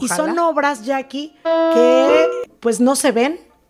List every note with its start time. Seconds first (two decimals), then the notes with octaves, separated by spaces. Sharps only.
1.46 E4
2.07 F#4 B4